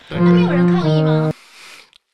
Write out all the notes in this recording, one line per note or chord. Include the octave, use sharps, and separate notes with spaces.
F3
F3
D#3